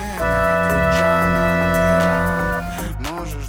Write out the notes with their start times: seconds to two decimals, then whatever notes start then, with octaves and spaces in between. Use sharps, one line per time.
0.20 F2 B4 D5 E5